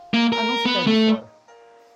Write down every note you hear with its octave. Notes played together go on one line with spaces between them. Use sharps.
A#3
A#4
B3
A3